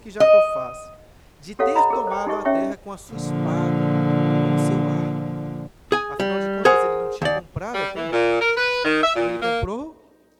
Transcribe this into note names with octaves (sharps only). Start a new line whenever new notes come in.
D#5
G4 A4 C#5 F5 F#5
D#5 F#5 A#5 B5
G#4 A#4
C5 G5
D#4 G4 G#4 D#5 C#6
C#4 C#5 E5 G5 C#6
A#2 D3 F3
G#4 G#5
G3
G#4 A#4 C5 F#5
D#2 D5
G3
E3
A#2
A#4
B4
D#3
E5
A#2
A#3